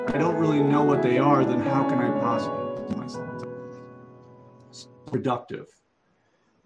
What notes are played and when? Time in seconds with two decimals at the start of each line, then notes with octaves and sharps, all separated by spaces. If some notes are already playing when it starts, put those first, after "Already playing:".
Already playing: A2 G#3 B3 B4 E5
0.13 G#4
0.18 A2 A4
0.43 G#4
0.51 A4
0.55 G#3 B3 G#4
0.67 F#4
0.92 C#3 E4
1.17 D4
1.29 G#3 B3
1.41 D4
1.66 C#3 C#4
1.91 D4
2.04 G#3 B3
2.15 C#5
2.23 B4
2.31 C#5
2.41 B2
2.77 G#3 B3
3.14 B2 B4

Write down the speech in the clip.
I don't really know what they are, then how can I possibly myself? Productive.